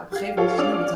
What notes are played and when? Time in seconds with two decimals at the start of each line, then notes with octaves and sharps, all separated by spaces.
0.12 G4 F5
0.37 F4 G4 A4 C#5 F5
0.57 C#4 D4 D5 D6 F6 F7